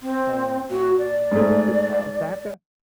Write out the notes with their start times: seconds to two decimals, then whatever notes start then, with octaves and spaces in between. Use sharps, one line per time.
0.02 C4
0.70 F#4
0.98 D5
1.31 G#2 A3